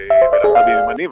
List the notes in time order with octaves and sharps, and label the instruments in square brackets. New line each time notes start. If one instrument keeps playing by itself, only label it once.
[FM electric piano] E5
C5
D5
G#4
F5